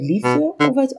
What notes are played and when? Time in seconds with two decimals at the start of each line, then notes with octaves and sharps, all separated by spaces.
0.24 B2
0.60 D3